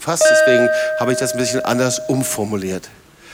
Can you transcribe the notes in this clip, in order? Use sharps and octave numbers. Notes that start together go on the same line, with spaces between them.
D#5 G6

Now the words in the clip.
passt, deswegen habe ich das ein bisschen anders umformuliert